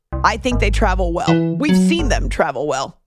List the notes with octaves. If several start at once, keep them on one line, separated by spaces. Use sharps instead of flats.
C2
G#1
E3
F#3
F#1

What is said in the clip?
I think they travel well. We've seen them travel well.